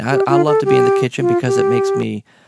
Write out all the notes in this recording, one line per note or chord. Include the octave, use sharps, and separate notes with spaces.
G4
F4
A4
G4
F4
G4